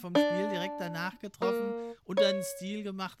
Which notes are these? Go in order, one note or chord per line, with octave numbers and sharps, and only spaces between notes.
D4
A#3
C#5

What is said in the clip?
vom Spiel direkt danach getroffen und dann einen Stil gemacht